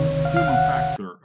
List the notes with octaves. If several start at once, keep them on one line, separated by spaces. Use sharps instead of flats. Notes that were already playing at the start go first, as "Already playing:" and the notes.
Already playing: C2 C3 D#3 C#5
F5
F5
F#5